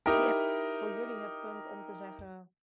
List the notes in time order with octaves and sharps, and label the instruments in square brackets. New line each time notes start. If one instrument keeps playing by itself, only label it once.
[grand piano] D#4 E4 G4 A#4